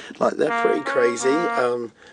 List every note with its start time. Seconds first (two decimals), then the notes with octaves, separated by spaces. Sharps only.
0.49 A#3
0.85 C#4
1.21 A#3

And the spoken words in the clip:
like they're pretty crazy, um,